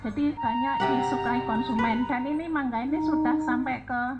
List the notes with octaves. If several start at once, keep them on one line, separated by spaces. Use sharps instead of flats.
A#5
C3 G4 F#5
B4
D#4